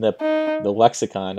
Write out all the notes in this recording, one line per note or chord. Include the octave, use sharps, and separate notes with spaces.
D#4